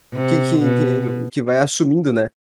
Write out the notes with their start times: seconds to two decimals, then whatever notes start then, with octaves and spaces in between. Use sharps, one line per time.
0.13 C3
0.63 B2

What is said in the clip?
que, que, que, vai assumindo né,